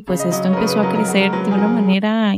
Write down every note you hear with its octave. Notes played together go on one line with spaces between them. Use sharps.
C#3
D#5
F#3 D#5
C#5
A#4
C#3 B4
B4
F#3 A#4
A#4
C#3 F#4
A#4
F#3 B4
G#4
F#3 A#4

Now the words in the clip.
pues esto empezó a crecer de una manera